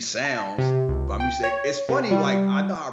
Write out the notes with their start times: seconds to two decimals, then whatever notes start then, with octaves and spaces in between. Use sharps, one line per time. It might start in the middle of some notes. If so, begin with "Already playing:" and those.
0.25 A5
0.58 C3
0.89 C#2
1.20 G5
1.43 C#5
1.89 C3
2.11 G3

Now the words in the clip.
sounds, but I'm used to. It's funny, like I know how